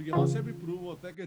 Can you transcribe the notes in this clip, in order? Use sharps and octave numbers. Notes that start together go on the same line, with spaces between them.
C#3 E3 F4